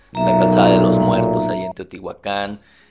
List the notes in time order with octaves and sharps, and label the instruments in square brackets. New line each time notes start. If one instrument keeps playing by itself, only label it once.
[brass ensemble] B1 A#2 [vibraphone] E5 A#5